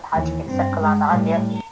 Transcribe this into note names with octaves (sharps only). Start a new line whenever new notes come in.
D#2 E3
G2 C4
G#3
A2 G3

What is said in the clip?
ха сөттө кудук. Каябтын хач кексер кыланага не